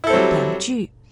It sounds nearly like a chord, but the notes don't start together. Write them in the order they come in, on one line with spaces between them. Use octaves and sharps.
E4 A4 C4 F#3 G3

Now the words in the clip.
两句